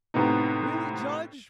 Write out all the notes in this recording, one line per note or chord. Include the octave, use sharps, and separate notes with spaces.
A2 C3 B3 D#4